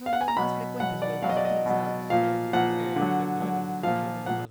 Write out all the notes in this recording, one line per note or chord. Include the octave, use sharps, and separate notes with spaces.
F5
F#5
G#5
A#5
B2 F#3 B5
B2 F#3 F#5
D5
B2 F#3 F5
D#5
D5
D#5
B2 F#3
A#2 F3 F5
A#2 F3 F#5
D3
F#3
D3 F#3
A#2 F3 F5
A#2 F3 F#5